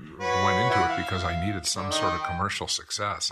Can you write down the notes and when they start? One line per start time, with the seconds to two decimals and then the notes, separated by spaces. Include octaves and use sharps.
0.21 F#4 B4 C#5
0.70 E3 E4 F#5
0.89 E5 F5
1.77 D3
1.90 D#3 D#4
2.21 G5